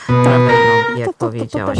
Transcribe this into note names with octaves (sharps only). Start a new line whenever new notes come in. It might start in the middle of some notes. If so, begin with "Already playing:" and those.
B2
A#4